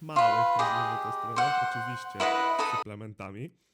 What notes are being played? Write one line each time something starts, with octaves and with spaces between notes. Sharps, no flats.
F4 B4
G4 G#4 D#5
C5 F#5
E4 B4 D#5 F#5
D#4 A4 D#6